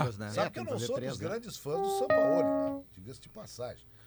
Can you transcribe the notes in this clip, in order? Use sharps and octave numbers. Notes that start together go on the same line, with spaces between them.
G4
C#4 D#5